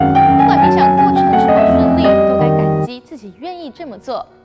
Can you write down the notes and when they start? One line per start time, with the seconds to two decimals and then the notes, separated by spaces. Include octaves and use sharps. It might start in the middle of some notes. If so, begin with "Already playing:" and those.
Already playing: F#2 D#3 G#3 F5 F#5
0.15 G5
0.27 F#2
0.39 G#5
0.57 G#5
0.62 F#3 A5
0.80 G#5
0.97 C#3 G#5
1.16 G5
1.32 A3 F#5
1.48 D#5
1.57 E5
1.69 F2
2.03 G3 D#5
2.39 D#3